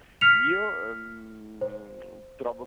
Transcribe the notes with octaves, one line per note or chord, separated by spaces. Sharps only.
F6 B6 C#7 F7
C5